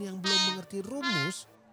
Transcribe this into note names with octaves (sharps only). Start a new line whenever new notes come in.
D#4
F4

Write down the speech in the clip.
yang belum mengerti rumus